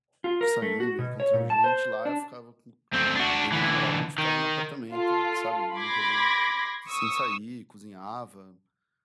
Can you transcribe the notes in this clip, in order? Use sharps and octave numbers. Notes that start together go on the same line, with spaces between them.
F4
A#4
A3
F#4
B2
C#5
A#2
A5
C5
D4
D2 C4
D4 F#4
D3 E3
D#3
F4 A4
B5 C6 D6 G#6 A#6
C#6 D#6 E6